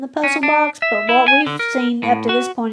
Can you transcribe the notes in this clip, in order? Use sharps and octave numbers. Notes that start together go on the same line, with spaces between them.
C#4
D4
E5
E4
G#5
D3
A#4
A2
F#4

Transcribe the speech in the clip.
the puzzle box. But what we've seen up to this point,